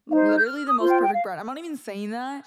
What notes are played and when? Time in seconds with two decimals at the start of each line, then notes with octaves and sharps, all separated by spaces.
0.11 D#4 F5
0.14 C5
0.28 F6
0.36 G6
0.45 F6
0.57 F6
0.67 D#6
0.79 F4 C5 C6
0.91 G5
1.02 G5
1.13 F5